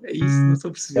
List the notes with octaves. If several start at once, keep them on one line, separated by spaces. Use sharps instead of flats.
C#3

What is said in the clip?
É isso? Não estou a perceber.